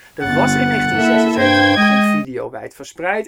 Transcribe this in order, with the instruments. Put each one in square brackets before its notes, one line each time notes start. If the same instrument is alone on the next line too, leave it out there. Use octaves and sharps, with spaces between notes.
[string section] G1 A6 [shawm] F#5
[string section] A#3 A4 E5 [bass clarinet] E4
[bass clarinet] G2 [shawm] C5 [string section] G5 G#6
[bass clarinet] G#3 [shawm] D#5